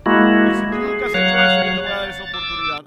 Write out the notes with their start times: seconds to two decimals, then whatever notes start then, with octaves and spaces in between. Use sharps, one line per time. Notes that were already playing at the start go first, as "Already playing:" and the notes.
0.06 G#3 A#3 E4 F#4
0.72 G#4
0.88 G#4
1.14 F#3 C#5 F5 F#6
1.86 A6
2.34 D6 E6